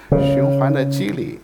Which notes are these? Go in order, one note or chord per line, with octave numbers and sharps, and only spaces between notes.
C#3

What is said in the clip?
循环的机理。